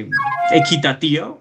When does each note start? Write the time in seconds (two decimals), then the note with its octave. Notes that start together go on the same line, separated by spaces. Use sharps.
0.12 G#6
0.18 C#6
0.24 G#5
0.30 C6
0.36 F5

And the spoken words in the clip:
equitativa,